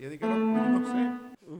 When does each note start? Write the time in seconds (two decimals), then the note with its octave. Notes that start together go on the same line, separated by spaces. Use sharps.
0.22 A3
0.54 B3
0.85 B3